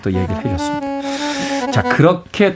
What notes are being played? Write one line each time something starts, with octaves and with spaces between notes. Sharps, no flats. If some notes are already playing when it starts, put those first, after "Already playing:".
B3
A3
C#4
D4
C#4
C#4
D4
C#4
C#4
B3
C#4
B3
B3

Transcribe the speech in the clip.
또 얘기를 해줬습니다. 자, 그렇게